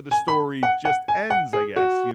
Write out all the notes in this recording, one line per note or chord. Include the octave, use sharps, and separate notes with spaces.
G#5
B5
F#5
F#5
G#5
F#5
G#4
F#4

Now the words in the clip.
the story just ends, I guess. You